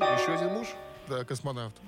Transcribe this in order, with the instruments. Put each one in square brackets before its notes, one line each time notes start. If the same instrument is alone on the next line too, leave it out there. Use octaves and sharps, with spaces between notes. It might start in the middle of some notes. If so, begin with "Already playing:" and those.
[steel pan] F#4 D5 D#5 G5 D6 D#6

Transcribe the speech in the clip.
Еще один муж? Да, космонавт.